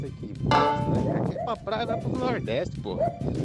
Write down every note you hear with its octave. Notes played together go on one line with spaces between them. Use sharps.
D4 A4